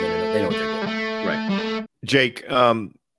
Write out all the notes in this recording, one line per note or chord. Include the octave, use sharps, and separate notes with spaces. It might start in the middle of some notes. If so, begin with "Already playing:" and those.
Already playing: A3
A3
G3
A3
G3
A3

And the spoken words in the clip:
They know they know what they're getting. Right. Jake, um,